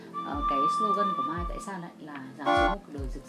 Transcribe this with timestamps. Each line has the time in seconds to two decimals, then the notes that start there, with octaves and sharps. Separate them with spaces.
0.14 D6
2.46 D4 F4 G5 C#6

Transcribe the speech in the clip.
uh, cái slogan của mai tại sao lại là dám sống một cuộc đời rực